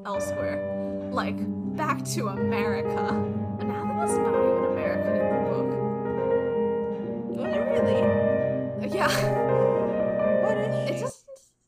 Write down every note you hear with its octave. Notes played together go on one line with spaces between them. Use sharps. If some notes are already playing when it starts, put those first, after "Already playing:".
Already playing: G3
G2 D5
G2
G3
G2
G2
G#3
C3
C3
G#3
G#2 A#4
G#2
G3 G#4
G#2
G#2
G#3 G#4
G#3 G#4
G#4
F2 A#4
F3 C5
G2 C5
D#5
G2 D5
G#3 C5
G#4
C3 A#4
C3
G#4
G#3
F2 A#4
C5
F2 A#4
G#3
G3
A#2
A#2
D#5
G3 D5
A#4
G#2 C5
D#5
G#2 D5
C3
C3
G#3
D#5
C3 D5
C3 G#4
A#4
G3 C5
D5
A#2 D#5
D#5
A#2 D5
D5
G#3 C5
D#5
C3 D5